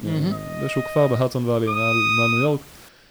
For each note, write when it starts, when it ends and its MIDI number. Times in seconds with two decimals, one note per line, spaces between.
0.33 1.28 75
1.69 2.47 87